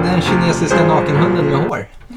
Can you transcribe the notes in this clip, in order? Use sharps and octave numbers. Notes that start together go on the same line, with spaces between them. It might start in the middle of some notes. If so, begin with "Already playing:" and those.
Already playing: F1 D#2 D3 F3 A#4 D5
D2 C3 F3
G#1 G2 F3 G#4 C5
C2 A#2 F3